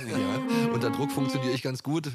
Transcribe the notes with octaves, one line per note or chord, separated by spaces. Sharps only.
C4
A#3
C#4
C4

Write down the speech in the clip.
ja. Unter Druck funktioniere ich ganz gut.